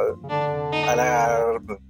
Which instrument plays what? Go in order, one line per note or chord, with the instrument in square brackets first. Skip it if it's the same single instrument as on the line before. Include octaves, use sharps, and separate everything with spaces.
[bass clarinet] C#3
[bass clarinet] D3 [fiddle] D4
[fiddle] D#4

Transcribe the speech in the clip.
a la